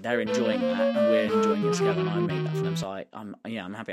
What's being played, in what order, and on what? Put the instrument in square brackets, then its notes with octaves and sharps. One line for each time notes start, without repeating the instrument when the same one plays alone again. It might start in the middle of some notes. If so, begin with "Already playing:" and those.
[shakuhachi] B4
[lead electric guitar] A3 [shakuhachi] B4
[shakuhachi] C5
[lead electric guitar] B3
[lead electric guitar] A#3 [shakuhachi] C5
[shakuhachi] C#5
[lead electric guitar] A3 [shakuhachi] D5
[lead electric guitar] G#3 [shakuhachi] A4
[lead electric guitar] E3 [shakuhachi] G#4
[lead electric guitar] F3
[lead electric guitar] E3 [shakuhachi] G4
[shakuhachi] F#4
F4
[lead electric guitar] D#3 [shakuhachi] F#4
[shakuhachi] G4
[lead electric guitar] E3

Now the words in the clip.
They're enjoying that and we're enjoying it together and I made that for them. So I I'm yeah, I'm happy.